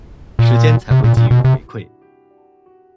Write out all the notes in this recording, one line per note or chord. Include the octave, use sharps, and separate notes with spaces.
A#2
C3
A#2
A#2
B2
C3